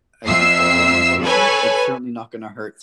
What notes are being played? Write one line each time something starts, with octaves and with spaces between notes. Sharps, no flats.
F2 E5 E6 C7
A4 B4 C#5 G#5